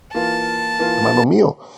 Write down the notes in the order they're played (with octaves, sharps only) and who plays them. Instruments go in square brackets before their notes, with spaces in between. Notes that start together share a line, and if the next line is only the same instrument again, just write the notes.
[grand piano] E3 A#3 F4 [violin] A5
[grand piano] E3 A#3 F4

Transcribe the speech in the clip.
Hermano mío,